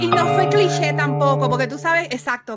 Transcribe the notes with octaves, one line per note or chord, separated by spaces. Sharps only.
D3 G#4 F5 F#5 D#6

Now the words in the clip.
Y no fue cliché tampoco, porque tú sabes, exacto,